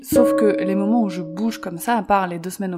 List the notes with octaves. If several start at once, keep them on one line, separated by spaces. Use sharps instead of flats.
D#4 C#5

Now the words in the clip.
sauf que les moments où je bouge comme ça, à part les deux semaines au